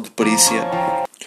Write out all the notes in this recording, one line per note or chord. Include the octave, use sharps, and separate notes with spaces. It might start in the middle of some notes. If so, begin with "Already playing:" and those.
F3 A#5 D6
C#4 A5 C#6
F3 G5 A#5